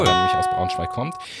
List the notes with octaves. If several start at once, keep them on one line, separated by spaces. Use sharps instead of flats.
F#4